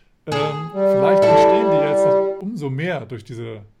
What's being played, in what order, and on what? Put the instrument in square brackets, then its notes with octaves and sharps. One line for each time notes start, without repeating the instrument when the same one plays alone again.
[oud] G#4
[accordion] G3
[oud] E4 A4